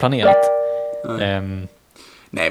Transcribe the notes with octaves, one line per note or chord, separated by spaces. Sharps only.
A#4 D5 G5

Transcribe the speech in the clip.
planerat. Um, Nej,